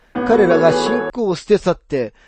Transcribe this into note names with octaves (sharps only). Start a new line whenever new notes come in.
A1 B3
F#4 A4
E3 A4 C#5
G#4 B4
A4 C#5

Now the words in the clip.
彼らが信仰を捨て去って